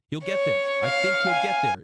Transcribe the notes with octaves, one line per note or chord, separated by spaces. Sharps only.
C#5
F5
G#5